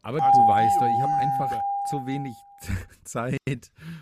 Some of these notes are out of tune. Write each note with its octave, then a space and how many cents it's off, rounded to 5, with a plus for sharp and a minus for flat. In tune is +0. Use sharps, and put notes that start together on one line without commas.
G5 +40